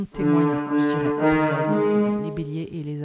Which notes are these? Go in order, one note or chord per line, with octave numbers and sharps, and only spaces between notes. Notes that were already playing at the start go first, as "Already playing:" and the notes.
D3
D3
D#3
G#3